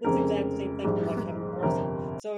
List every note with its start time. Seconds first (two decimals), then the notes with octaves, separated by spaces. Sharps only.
0.05 F1 F2 C#3 G#3 A#4
0.84 A#1 G#2 G3
1.63 G1 F2 C3 A#4